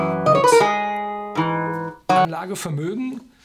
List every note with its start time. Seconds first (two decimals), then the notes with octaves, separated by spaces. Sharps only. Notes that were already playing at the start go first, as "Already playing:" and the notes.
Already playing: F#2 E3
0.26 D#5
0.35 C#5
0.44 B4
0.52 A#4
0.60 G#3 G#4
1.35 G#2 E3
2.09 F#3 F#4